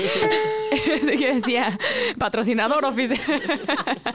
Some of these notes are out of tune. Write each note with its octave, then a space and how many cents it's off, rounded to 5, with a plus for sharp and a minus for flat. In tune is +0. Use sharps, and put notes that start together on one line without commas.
A4 -25